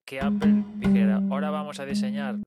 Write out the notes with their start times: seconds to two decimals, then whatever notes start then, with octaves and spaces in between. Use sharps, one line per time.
0.21 G#3
0.42 G#3
0.84 G3
1.90 G#3